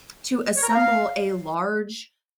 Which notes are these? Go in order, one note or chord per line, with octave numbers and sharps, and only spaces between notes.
C#5
A#4
A#5
F5